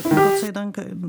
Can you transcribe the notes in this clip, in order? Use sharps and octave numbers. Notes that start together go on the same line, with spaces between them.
E4
D#3
G4